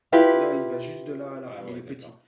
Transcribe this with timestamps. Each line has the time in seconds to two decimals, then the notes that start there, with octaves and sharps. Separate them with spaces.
0.12 E4 F4 G4 B4